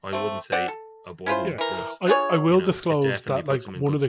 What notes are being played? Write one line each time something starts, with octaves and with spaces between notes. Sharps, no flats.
A3 C4
C4 D5 F#5
A4
C#4 E4 F4 C5
E3 A#4
D4 F4 G#4 C#5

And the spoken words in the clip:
I wouldn't say above him, Yeah. but I, I will you know, disclose that like puts him in one of the